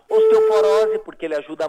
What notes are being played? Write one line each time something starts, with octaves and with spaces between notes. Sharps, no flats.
A4